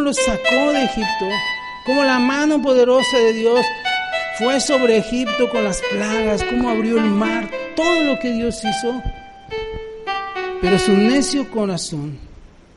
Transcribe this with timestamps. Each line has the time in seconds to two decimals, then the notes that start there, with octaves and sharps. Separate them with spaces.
0.17 C5
0.45 E5
0.74 G5
1.01 A5
1.30 B5
1.87 A5
2.99 B5
3.56 A5
3.85 F#5
4.12 E5
4.41 F#5
4.69 E5
5.26 D5
5.54 C5
5.82 B4
6.11 A4
6.40 F#4
6.67 E4
6.96 D4
7.24 E4
7.52 C5
7.80 E5
8.65 G5
9.50 A4
10.07 G4
10.35 F#4
10.63 F#4